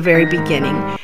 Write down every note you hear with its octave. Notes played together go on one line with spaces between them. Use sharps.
B6
D#3 A#6
G#2
G3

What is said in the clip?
very beginning,